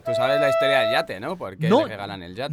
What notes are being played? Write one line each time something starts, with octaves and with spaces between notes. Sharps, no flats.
E5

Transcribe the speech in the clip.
Tú sabes la historia del yate, ¿no? ¿Por qué No, le regalan el yate?